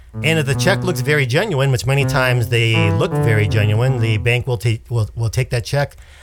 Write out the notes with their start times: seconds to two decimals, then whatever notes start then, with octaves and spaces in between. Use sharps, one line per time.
0.14 A2
0.52 B2
2.00 C3
2.74 E3
3.11 D3
3.49 C3
3.86 B2